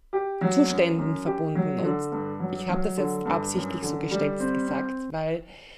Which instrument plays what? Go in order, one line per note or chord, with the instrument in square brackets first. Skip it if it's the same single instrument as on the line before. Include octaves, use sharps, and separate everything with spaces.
[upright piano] G4
F#3
F#2
F#2
G4
F#3
D3
G2
F#3
F#3
D3
G2
F#2
D3
G3
C4
C4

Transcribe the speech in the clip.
Zuständen verbunden. Und ich habe das jetzt absichtlich so gestellt gesagt, weil